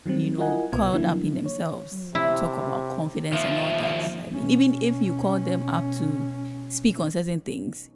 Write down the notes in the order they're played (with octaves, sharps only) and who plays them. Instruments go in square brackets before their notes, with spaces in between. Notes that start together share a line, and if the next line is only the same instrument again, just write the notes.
[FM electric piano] D#3 F#3 G3 C4
E4 F4 A#4 D#5 F#5 G#5
C2 B2 B3 G#6
D3 F3 F#3 A#3 D4 E4
C#5
[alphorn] C3 [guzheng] E4
[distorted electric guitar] D#2 F3 [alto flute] E5
[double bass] B2 C#4